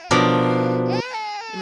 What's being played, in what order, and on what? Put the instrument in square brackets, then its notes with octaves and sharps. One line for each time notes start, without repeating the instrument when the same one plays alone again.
[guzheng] B2 F3 D4 A#4